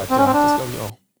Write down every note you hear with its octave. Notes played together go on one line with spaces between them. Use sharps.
C4
C#4
C4
D4